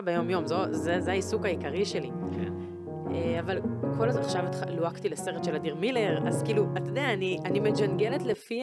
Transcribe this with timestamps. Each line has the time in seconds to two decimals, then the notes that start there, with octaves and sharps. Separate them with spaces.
0.16 A#2 A#3
0.35 G#2 G#3
0.54 G#2 G#3
0.68 G#3
0.73 F#2 F#3
0.93 F#2 F#3
1.06 A#3
1.14 G#3
1.23 F#3
1.32 F3
1.51 F#2 F#3
1.71 F3
1.90 D#3
2.10 F3
2.21 F#2 F#3
2.34 F3
2.87 D#3
3.05 F#2 F#3
3.25 A#2 A#3
3.52 G#3
3.64 A#2 A#3
3.83 C#3 C#4
4.02 C#3 C#4
4.15 C#3 C#4
4.28 F#3 F#4
5.18 F#3 F#4
5.37 F3 F4
5.95 D#3 D#4
6.09 C#3 C#4
6.22 A#2 A#3
6.34 C#3 C#4
6.54 F3 F4
7.31 D#3 D#4
7.50 C#3 C#4
7.59 D#3 D#4
7.70 C#3 C#4
7.79 D#3 D#4
7.89 F3 F4
8.09 F#3 F#4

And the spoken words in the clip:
ביום יום, זו, זה, זה העיסוק העיקרי שלי. כן. אה, אבל כל הזמן, עכשיו לוהקתי לסרט של אדיר מילר, אז כאילו, אתה יודע, אני, אני מג'נגלת לפי